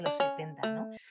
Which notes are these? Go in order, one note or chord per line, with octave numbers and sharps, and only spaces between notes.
D4
C#4
A3